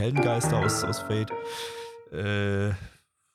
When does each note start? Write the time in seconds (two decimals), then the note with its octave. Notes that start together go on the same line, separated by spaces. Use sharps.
0.16 D4 F4 G4 G#5 D7
0.43 D#2
0.62 A2 E6 F6 B6
0.81 F#1
1.30 A#4